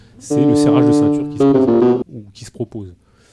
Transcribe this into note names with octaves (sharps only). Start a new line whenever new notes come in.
D3
C#3
C3
A#2
B2